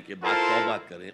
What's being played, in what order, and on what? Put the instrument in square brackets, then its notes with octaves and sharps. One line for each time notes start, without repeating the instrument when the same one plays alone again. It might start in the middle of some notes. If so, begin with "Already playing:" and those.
[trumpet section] E4 F4 A4 A#4 C5